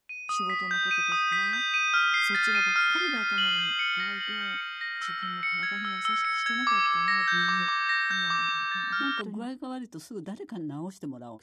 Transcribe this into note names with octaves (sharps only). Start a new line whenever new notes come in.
D#7
D#6
B6
G6
D#7
D#6
B6
G6
D#7
F6
C7
A6
D#7
F6
C7
A6
F#7
G6
C#7
A#6
F#7
G6
C#7
A#6
E6
E6
C#7
G#6
E6
E6
C#7
G#6
D6
D6
A#6
G6
D6
D6
A#6
G6
D6
D6
A6
F6